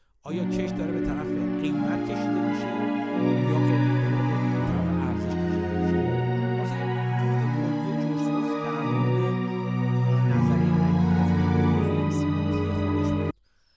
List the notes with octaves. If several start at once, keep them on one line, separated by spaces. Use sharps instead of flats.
A#2 F#3 D4
A#2 G#3 D4 F5 G#5
G#5 B5
B2 F#3 B3 D4 A#5 D6
G#5 B5
G#5 B5
F2 F3 G#3 D#4
F#5 A#5
B2 F#3 A#3
G#5 B5
D#3 A#3 D4
B5 D#6
A#5 D6
B2 F#3 B3 A#5 D6
F#2 D3 F3 A#3 G#5 B5
F#5 A#5
A#5 D6
F#2 D#3 G#3 D4 B5 D#6